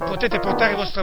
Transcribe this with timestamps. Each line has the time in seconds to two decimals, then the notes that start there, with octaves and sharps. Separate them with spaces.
0.01 E3 C5 C#5
0.16 F#3 G5
0.31 F4 A#4 C#5 D#5 E5
0.45 A#2 D#3 B3 D4 G4
0.61 D#3 A3 C5
0.75 F#4